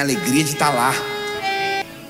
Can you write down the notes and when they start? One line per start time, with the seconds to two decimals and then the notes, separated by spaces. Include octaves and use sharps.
0.12 G#4
0.54 G#4
1.41 G4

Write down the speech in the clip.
alegria de estar lá.